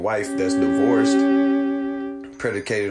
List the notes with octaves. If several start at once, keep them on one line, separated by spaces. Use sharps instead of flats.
C#4 G4